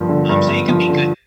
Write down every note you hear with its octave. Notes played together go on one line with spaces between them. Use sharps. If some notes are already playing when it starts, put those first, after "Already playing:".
Already playing: G2 F3
D3
G2
G2
F3
D3